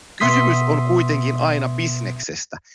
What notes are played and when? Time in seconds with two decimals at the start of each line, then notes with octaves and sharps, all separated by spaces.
0.20 B2 B3 E5 C6 D#6 B6